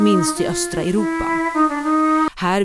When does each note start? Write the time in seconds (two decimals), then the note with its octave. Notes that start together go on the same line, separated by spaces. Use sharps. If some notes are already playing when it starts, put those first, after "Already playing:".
Already playing: D#4
0.36 F4
0.95 E4
1.54 D#4
1.69 D4
1.83 D#4